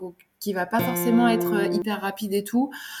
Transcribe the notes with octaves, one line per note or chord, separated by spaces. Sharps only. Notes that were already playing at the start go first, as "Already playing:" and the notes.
F3